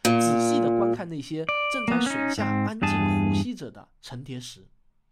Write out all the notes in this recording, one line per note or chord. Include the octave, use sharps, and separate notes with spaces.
A#2
D5
A#3 B3
C#4 D#4
G#2 C4
E2 G2 G#4 A5